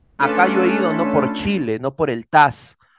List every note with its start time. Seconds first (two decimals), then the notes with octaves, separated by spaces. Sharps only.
0.19 A3 C#4 D4 F4 A4 B4